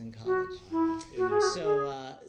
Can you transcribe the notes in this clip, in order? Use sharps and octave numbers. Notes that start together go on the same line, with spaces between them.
F#4
E4
F#4
G#4
F#4
G#4